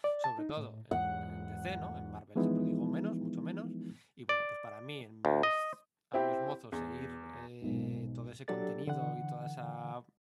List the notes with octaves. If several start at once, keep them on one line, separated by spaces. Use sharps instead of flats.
D5
A5
D#4
A2
E2 G#2 F#5
E3 F3 G#3 B3 D#4 E4
D5
D2
D#5
C4 E4 G4
E2
B1 G#2 B2
F#3 D4 G4 A4 D5 A6
D3 E3 F#5